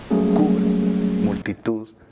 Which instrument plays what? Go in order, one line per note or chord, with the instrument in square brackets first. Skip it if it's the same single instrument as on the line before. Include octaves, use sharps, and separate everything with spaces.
[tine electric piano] F#3 G3 A3 A#3 C#4 G#4